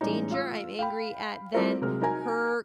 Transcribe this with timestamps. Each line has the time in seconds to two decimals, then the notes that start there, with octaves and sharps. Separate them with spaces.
0.01 A2 E3 G3 G#3 C#4 D#4
0.30 F4 F5 E6
0.79 F5 G5 B5
1.54 G3 C4 E4 F4 A#4 C5
1.81 C3 F#3 G#3 A#4 F6
2.02 D#4 F#4 A#4 G#5 A#5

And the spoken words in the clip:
danger. I'm angry at then her